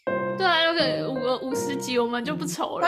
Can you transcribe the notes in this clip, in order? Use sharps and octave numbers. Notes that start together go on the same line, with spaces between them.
C2 A#2 C5
D#2 D#3 D#5
C5
C2 A#2 A#4
F2 D#3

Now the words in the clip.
对啊，有个五个五十集，我们就不愁了。